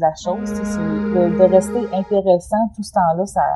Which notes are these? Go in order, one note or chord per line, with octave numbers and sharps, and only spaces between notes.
D#2 G#3 G#4 A#4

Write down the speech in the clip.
la chose, tu sais, c'est de, de rester intéressant tout ce temps-là, ça